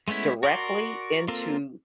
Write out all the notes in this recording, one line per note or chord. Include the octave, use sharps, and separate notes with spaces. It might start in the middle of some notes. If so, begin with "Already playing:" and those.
G#3 A3 B3 C#4 E4
F#4 A#4 D5 C6
A#3 C4 F4 A4 A#4